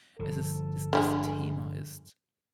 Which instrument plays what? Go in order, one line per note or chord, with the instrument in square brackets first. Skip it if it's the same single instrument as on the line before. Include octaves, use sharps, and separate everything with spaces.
[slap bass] G1 F3 [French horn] A4
[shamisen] D3 G3 G#3